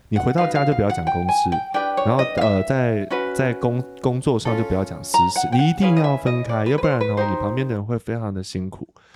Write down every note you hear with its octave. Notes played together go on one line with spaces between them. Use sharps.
F#5
D#4 F#4 B4 F5
F5
F5
F#5
G5
G#5
G5
D4 G4 B4 G5
C#5
D#5
F5
E5
C#4 F#4 B4
C#4 F4 A4
A#5
F#5
G5
F#5
C#4 E4 G#4 B4 F5
D#5
E5
D#5
D5
B4
B4
C5
B4
D#4 G4 A#4 C5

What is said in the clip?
你回到家就不要讲公事，然后呃在在工工作上就不要讲私事，你一定要分开，要不然哦你旁边的人会非常的辛苦，